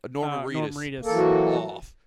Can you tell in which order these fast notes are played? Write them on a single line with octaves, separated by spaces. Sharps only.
A#3 A4 E3 F#3 F#4